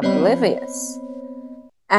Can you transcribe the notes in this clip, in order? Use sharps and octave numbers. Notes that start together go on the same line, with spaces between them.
B3 C4 C5 C#5 D#5 B5